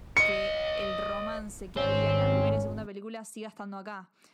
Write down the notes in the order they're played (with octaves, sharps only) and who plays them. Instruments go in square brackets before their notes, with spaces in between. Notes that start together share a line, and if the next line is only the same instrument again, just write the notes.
[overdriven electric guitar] C#5 D#5 [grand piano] C#7
[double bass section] G#1 [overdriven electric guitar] C4 [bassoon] C#4